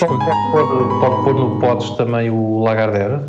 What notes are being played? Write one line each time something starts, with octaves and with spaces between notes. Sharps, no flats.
G#2 B5
G#5
A#5
B3
C#6
G#2 C#6
B5
A#5
D#3 B5
G#2